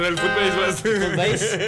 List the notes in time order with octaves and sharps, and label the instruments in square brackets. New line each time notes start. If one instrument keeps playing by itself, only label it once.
[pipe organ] G#3 G#4 C5 [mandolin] G5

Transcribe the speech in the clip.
ve el fútbol. ¿Veis?